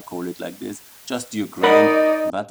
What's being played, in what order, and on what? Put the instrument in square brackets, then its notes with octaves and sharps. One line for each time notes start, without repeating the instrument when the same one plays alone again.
[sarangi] D#4 [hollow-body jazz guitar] A#4 F#5 B5 [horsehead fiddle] D5 D#5